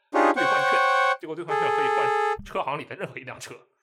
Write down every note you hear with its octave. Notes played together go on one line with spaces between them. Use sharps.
D4 D#4 F4 G4 G#4 C#5
C5 C#5 F#5 G5 C#6
G#4 A4